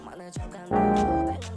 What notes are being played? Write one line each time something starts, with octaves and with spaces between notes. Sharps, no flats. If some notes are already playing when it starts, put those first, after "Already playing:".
A#1 F#3 G#3 G4 G5
C#4 E4 C5